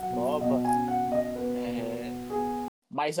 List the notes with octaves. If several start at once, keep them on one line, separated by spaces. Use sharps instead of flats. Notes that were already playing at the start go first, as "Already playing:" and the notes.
Already playing: F#3 F#5
B2
B2 D#5
G#5
C#4
F#5
B2
D#5
B3 B4
B2
B3
B3 G#4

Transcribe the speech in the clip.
prova. É, mas